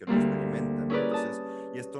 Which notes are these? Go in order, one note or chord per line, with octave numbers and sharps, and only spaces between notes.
D2 G3 A#3 C4
C#4 E4 G#4 A#4 B4 D5
A5 D#6